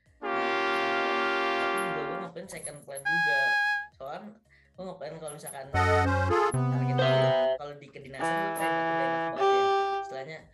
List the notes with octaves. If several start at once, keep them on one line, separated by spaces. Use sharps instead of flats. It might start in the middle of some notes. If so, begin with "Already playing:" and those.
A#3 C#4 F4 G4
G#5
F#2 A4 D#5 F#5
C#4 C5
F4 G#4 A4
C3 B3
C5 E5
E3
E3
G4